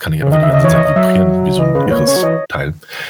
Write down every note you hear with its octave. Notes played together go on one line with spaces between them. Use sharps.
C#3
D#3 D#5
E5
C#3 D#5
E3 C#5
D#5
D#5
F#3 E5
E3 D#5
C#3 B4
G#2
A#2 C#5
C#3 C#5
F#3
E3 D#5